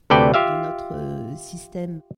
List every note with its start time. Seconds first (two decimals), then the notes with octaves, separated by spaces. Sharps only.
0.10 D2 C3 A4 B4 D5 G5
0.34 F4 G4 E5 F5